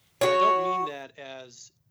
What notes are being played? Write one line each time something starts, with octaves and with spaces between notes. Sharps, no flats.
F#4 C#5